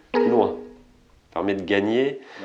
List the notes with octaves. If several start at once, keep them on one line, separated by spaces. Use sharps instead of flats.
B3 G#4 A#4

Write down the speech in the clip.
plus loin. Ça permet de gagner